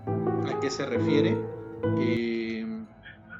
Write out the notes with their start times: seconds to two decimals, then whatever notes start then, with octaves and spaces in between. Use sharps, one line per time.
0.07 A2 E3 G4
0.27 F#4
0.38 G4
0.52 G#4
0.95 A2 E3 B4
1.07 A#4
1.19 A4
1.31 A#4
1.83 A2 E3 B4